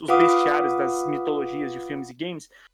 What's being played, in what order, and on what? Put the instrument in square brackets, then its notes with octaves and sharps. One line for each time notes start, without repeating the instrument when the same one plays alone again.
[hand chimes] F4 B4 F5 F#5 D6 D#6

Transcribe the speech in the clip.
os bestiários das mitologias de filmes e games.